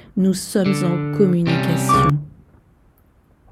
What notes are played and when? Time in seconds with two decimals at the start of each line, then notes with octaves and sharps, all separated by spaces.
0.66 D3
1.47 C3 G3 C#4
1.89 C#2 C#6 D6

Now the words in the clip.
nous sommes en communication.